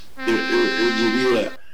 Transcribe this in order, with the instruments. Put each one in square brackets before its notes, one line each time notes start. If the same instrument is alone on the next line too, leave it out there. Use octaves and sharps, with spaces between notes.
[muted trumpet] C4